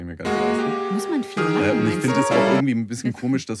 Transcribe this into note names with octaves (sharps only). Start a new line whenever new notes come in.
G#3 A#3 F#4 G#4
G4
D#3 G#4 D#6 F6
A#4 C#5
G3 C#4 E4 A4 A#4 F5